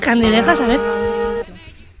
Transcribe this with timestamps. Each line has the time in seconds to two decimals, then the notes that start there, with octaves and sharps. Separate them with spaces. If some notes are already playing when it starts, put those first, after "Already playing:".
0.23 F#3 A#4
0.35 G3
0.46 G#3
0.58 A#3
0.69 G#3